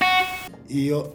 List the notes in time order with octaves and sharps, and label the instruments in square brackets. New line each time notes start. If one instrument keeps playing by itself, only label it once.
[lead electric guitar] F#4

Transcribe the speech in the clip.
y,